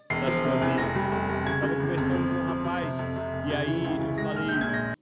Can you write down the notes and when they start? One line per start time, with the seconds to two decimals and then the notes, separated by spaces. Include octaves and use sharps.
0.10 E1 C7
0.27 F3
0.44 C3
0.61 E2
0.78 F1 A#6
0.95 G3
1.12 F1
1.29 F1
1.46 C#3 G#6
1.63 C#3
1.80 G1
1.97 F2
2.14 F3
2.31 F3
2.48 F3
2.65 F3
2.82 C3
2.99 F2
3.16 C3
3.33 F1
3.50 C#3 G#6
3.67 E3
3.84 C#2
4.01 C#3
4.17 G#3 A#6
4.35 A#1 F6
4.49 A#1 G6
4.61 G#6
4.69 A#1 A#6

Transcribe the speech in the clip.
da sua vida. Estava conversando com um rapaz e aí eu falei